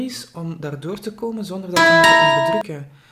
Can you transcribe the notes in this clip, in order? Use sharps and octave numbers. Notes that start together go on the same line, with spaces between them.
E4
A#5